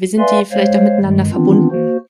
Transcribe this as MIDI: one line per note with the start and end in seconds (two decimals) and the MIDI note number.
0.18 0.39 71
0.18 0.39 74
0.18 0.39 76
0.18 0.39 77
0.18 0.39 80
0.18 0.39 84
0.52 0.99 56
0.52 0.99 72
0.52 0.99 73
0.52 0.99 77
1.00 1.29 43
1.00 1.29 51
1.00 1.29 56
1.33 1.68 51
1.33 1.68 52
1.33 1.68 59
1.33 1.68 60
1.33 1.68 62
1.33 1.68 65
1.71 1.97 58
1.71 1.97 66
1.71 1.97 72